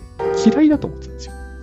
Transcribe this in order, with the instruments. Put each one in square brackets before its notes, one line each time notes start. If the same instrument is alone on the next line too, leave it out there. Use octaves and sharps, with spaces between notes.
[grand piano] F3 G4 A#4